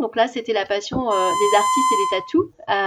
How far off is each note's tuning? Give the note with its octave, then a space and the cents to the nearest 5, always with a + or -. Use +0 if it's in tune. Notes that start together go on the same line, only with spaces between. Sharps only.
C6 -35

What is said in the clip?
Donc là, c'était la passion des artistes et des tatous,